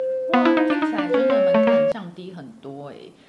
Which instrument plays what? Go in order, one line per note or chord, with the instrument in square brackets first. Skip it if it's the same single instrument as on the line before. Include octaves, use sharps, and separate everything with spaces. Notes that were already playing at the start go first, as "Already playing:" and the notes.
Already playing: [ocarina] C5
[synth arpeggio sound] B3
E4
D#4
D4
D#4
D4
[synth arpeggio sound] C#4 [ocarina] B4
[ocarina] C5
[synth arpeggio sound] C4 [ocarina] C#5
[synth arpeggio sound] A3
A#3